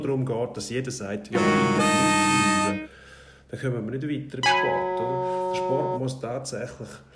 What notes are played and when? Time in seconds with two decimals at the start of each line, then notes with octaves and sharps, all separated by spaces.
1.35 G2 D#3 F#3 G#3 F4 F#4
1.79 D#4 D#5 A5
4.43 F#3 G#5 B5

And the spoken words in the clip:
darum geht, dass jeder sagt, ja, aber ich darf nichts verlieren, dann kommen wir nicht weiter im Sport. Oder? Der Sport muss tatsächlich